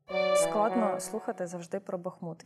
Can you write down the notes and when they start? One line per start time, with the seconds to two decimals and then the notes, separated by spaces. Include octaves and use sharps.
0.11 F#3 D5
0.39 E3
0.69 F#3